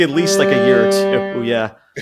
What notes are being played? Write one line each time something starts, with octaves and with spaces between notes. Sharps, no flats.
G3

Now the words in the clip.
at least like a year or two. Yeah.